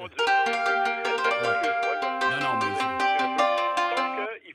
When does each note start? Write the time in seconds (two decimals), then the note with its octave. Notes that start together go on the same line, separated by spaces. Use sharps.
0.19 A#4
0.27 G4 C5
0.46 A#3
0.53 F5
0.66 G4
0.85 A#3
1.05 G4 A#4
1.18 C5
1.24 A#3
1.31 D5
1.44 G4 F5
1.63 A#3
1.83 G4
2.02 C4
2.21 G4 C5
2.41 C4
2.61 G4
2.80 C4
3.00 G4 D5
3.19 C4
3.38 F4 D5
3.58 C4
3.77 F4
3.97 C4